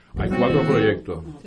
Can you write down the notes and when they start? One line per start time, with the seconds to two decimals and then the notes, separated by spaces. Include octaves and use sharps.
0.14 E1 B1 E3
0.31 G3 B3 C4 F#4
0.50 A#2 D#3 A#3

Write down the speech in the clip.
Hay cuatro proyectos.